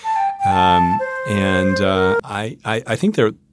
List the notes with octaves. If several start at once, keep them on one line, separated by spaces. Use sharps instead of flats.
A5
G5
G5
A5
C5
A#4